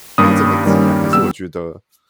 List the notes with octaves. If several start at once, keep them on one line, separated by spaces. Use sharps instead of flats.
G2 D#3 G3 A#3 C#4 D#6
G2 D#3 G3 A#3 C#4
G3 B3 E6